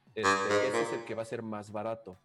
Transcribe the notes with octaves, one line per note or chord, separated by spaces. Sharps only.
G2
G#2
A#2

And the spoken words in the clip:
este, ese es el que va a ser más barato.